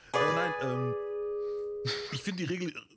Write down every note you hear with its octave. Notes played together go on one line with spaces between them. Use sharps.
G#4 B4 D5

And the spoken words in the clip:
Äh, Nein, ähm, ich finde die Regel